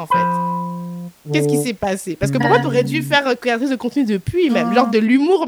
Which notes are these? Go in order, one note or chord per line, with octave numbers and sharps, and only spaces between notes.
F3 C5 B5
D3
C#3
A#3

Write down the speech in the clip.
en fait. Qu'est-ce qui s'est passé? Parce que pour moi, tu aurais dû faire créatrice de contenu depuis, même? Genre de l'humour,